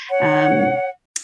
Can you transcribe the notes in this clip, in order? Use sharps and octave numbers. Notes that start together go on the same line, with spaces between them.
C#5 F#5